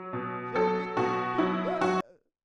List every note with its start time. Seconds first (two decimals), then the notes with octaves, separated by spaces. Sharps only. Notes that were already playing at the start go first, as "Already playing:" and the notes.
Already playing: F#3
0.13 B2
0.55 F#3 A4
0.97 B2 F#4
1.38 F#3 E4
1.81 F#3 F#4